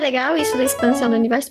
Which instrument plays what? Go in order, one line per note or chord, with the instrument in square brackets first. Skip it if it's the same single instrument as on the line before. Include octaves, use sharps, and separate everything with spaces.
[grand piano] A4
B4
C#5
E5
[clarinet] B3
[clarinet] C#4 [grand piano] C#5